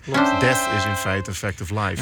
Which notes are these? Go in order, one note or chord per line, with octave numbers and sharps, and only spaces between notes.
C#4 D4 C5 E5 G5